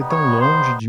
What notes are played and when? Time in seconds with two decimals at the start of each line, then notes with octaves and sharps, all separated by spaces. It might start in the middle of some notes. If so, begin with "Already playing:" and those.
Already playing: G3 B3 D#4
0.09 C#5
0.39 C5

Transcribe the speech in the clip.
estão longe de